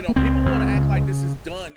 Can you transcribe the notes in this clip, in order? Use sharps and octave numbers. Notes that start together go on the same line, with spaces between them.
A#3
C#2 C4
C#2
C#3